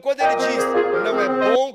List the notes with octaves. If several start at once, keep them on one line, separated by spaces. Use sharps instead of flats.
A#2 D#5 G5
C4 C5 D#5
A#2 G#4 C5
A#2 F4 G#4
F3 G4 A#4
C4
G#4 C5
C4
C5 D#5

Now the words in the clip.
quando ele diz: "Não é bom